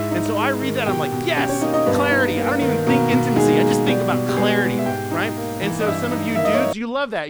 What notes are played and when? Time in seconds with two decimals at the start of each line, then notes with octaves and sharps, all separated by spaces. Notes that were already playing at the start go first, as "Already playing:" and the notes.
Already playing: G#2 E4 E5
0.11 D#4
0.37 G#3
0.61 D#3
0.86 B2 G4 G5
1.12 B2
1.36 C#4 G4 G5
1.49 C#4 C#5
1.61 A#3 D#4 D#5
1.73 D#4 D#5
1.86 G2 B3 B4
2.11 D#4
2.36 A#3
2.61 D#3
2.87 B2 A#3 A#4
3.12 B2
3.36 G#3 D#4 G#4
3.61 A#3
3.86 B2 G3 G4
4.11 B2
4.28 G4
4.36 G#3 B3 G#4
4.61 G#3
4.78 E5
4.86 G#2 G4 G5
5.11 D#4
5.36 A#3
5.62 E3
5.81 D#5
5.86 G2 E4 E5
6.11 D#4
6.36 A#3 E5
6.45 D#5
6.54 C#5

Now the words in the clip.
And so I read that, I'm like, yes, clarity. I don't even think intimacy. I just think about clarity, right? And so some of you dudes, you love that.